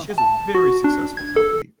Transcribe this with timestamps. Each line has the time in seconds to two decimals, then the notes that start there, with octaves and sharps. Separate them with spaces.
0.18 A5
0.55 F#4
0.84 D4
1.17 G#6
1.36 A4